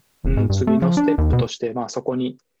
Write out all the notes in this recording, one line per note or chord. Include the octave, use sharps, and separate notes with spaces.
E1
G#2
G2
A3
F3
D4
D#2
B2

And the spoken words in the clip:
うん、次のステップとして、まあ、そこに